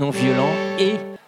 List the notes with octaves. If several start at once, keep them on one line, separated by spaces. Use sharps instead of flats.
G3 A4 C#5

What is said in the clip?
non violent et